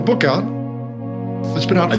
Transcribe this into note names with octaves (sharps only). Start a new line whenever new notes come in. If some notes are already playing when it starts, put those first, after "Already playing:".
Already playing: B2 A#3 C#4
A#2 F#3 A#3 C#4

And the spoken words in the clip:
book out. It's been out for a